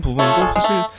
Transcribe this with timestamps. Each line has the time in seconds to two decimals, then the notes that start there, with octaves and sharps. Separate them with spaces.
0.19 A3 F4 A4 C#5
0.41 G#3
0.56 G#3
0.64 A3